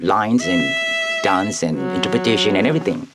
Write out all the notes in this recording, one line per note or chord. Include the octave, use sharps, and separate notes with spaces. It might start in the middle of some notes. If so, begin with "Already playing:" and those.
E5
F#3